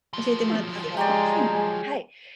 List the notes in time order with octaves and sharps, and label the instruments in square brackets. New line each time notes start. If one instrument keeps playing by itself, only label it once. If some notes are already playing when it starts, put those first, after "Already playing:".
[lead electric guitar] F3 F#3
[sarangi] G#3 [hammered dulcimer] G4 C#5 D5 [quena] A#5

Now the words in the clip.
教えてもらっていいですか、うん、はい。